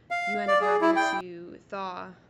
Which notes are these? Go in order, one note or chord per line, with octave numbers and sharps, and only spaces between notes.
F5
D5
G#4
E4
G5